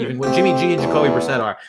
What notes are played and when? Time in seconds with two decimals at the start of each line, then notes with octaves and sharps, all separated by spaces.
0.23 A3 C4 G4
0.78 E2 A3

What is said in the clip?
even what Jimmy G and Jacoby Brissett are.